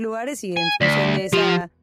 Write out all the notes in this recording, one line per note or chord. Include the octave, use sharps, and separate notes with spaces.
G#5
D2 D5 B6
F3 F4 G4 F7